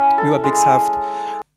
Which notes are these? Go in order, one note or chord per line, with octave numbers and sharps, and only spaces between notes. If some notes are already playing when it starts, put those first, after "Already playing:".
Already playing: C#4 E4
A4
G#3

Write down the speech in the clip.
überblickshaft,